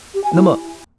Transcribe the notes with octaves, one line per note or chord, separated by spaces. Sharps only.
G4
G#5
E4